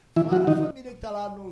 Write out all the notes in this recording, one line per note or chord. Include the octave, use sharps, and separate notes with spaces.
E3 E4
F#3 F#4
D#3 D#4